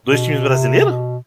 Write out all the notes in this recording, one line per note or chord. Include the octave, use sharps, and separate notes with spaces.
B2
C3
B2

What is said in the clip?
Dois times brasileiros?